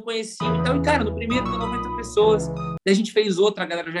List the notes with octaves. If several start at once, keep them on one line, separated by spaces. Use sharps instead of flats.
E2 C#3 E3 B5 D#6
B1 A#2 B5 D#6
C#6 E6
B5 D#6
C#2 C#3 E3
D#6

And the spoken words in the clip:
conheciam e tal. E, cara, no primeiro deu 90 pessoas. Daí a gente fez outra, a galera já.